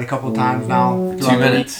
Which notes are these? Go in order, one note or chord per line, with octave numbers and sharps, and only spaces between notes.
A2
F#3
B3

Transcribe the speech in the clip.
a couple of times now. For two the week. minutes?